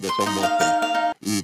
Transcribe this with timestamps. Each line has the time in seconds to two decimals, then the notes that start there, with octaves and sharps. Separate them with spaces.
0.09 C6
0.26 D#4 D#5
0.43 F5
0.60 D#4 F5
0.82 F5
0.94 D#4